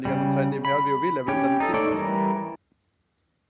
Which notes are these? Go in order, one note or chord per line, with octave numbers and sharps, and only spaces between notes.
C#3 G3
B5
C#4 G4 C#5 G5
D#4 A4
A3 D#4 A4 C#5 D5
E3 G3 A#4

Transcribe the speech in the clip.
die ganze Zeit nebenher und WoW leveln, dann geht es nicht.